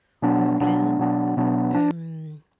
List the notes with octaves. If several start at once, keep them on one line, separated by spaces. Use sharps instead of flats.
B2 F#3 B3 D4
B2 F#3 B3 D4
B2 F#3 B3 D4
B2 F#3 B3 D4
D4